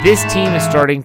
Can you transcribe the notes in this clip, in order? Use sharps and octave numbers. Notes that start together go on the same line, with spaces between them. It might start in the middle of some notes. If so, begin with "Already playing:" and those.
Already playing: G#2 B5
A3 A5
E3 F5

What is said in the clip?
this team is starting